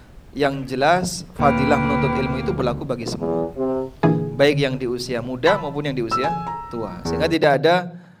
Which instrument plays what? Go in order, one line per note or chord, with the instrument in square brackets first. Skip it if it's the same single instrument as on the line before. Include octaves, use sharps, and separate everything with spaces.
[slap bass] D2 A#2 [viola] A#3 [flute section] B4 G5
[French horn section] E2
C3
[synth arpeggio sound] A#2 D3 E3 G#4
A5 B5 E6
[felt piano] E6
G#5
A#5
E2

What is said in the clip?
Yang jelas fadilah menuntut ilmu itu berlaku bagi semua. Baik yang di usia muda maupun yang di usia tua. Sehingga tidak ada